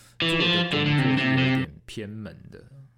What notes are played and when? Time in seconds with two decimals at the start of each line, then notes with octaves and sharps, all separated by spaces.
0.22 E3
0.40 F3
0.73 D3
0.86 D3
0.98 C3
1.18 C3
1.38 C3